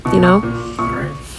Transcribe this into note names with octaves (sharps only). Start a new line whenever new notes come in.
B2 C#6
C#6
A#2
A#2 C#6